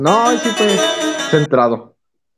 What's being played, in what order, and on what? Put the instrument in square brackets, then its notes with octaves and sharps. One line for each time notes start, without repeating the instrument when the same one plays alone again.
[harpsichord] C#4
D#4
E4
F#4
A4
D#4
E4
D#4
C#4